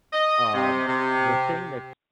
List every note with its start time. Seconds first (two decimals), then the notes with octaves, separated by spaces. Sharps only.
0.13 D#5
0.54 C3
0.87 C3